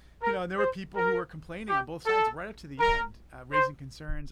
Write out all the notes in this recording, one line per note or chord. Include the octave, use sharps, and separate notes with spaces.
A#4
C5
A#4
G4
A4
A#4
C5